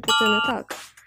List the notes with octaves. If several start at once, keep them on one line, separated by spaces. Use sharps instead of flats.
A5 D6 F6 F#7
F7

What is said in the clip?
піти не так.